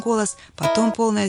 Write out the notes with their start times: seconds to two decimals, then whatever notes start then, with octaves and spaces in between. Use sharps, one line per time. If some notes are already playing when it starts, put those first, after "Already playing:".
Already playing: C#5 G5
0.63 E4 A#4 D#5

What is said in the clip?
голос, потом полное